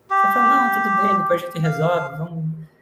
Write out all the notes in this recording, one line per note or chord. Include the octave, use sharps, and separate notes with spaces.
G4
F5